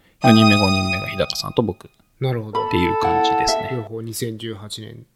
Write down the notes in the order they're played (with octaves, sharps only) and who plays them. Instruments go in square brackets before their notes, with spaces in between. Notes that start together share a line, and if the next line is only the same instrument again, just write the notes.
[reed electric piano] E5 G5 [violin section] D#6
[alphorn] A4 [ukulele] B5
[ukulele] E4 F#5
E5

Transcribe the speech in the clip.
4人目、5人目が日高さんと僕っなるほどて。いう感じですね。両方2018年。